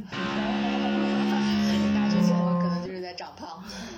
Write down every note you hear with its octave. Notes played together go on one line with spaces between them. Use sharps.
C#2
F3